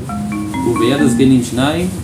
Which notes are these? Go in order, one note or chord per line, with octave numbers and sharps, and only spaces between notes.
G#3
D#4
C4
D#4
A#3